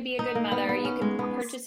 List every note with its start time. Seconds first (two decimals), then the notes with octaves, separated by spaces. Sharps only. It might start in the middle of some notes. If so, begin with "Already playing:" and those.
0.19 D#4
0.35 A#3
0.52 B3
0.69 B3
0.85 C#4
1.01 G#3
1.19 B3